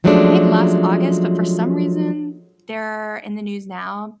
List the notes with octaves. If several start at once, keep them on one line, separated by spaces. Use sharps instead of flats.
F3 F#3 G#3 A3 C#4 D4